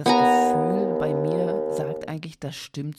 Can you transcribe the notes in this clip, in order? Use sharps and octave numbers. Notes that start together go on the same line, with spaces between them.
D#2 B3 G#5 A#5